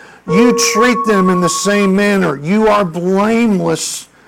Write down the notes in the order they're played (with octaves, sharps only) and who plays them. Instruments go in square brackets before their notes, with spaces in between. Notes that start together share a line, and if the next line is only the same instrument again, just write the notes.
[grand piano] A#4 [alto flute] C#6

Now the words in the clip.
you treat them in the same manner. You are blameless